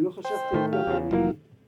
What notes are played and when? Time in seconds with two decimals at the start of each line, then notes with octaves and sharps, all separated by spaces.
0.25 C5 G5
0.53 A2 D#3 A3
0.73 G4 F5
0.87 E2 C#3
1.11 F1 A#2 F#3 A#3 F4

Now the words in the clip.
לא חשבתי עד כמה אני...